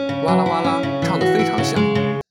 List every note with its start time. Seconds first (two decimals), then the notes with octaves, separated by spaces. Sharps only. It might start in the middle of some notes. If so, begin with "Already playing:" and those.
Already playing: C#4
0.09 C#3
0.28 F#3
0.46 E4
0.64 C#4
0.83 C#3
1.02 E3
1.21 F#4
1.39 E4
1.58 C#3
1.76 G#3
1.95 C#3